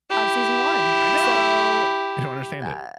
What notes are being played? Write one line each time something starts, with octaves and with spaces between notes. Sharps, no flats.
E4 G4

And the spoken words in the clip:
of season one. I know. So I don't understand Uh, it.